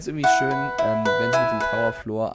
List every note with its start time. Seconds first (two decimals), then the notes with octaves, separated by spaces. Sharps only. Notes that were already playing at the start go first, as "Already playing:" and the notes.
0.23 E4 F#5
0.51 B4
0.78 E4
1.05 B4
1.33 E4 G#5
1.60 B4